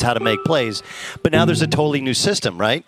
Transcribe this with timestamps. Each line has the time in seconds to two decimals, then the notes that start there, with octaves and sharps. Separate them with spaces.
0.21 G4 D6 E6
1.34 A2 D#3 A3 F4 F#4